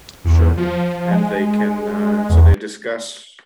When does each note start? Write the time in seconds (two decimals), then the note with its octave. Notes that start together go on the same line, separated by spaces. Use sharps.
0.25 E2
0.57 F3
1.11 G#3
2.30 E2